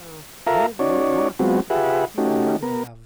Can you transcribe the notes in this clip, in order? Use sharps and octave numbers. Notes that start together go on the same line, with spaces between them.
F4 A4 A#4 E5 F5 A#5
C#4 D#4 F#4 C#5 D5
F#3 G#3 B3 C4 F4 F#4
F4 G4 G#4 B4 E5 F#5
A3 C#4 D#4 F#4 G4
B3 A#4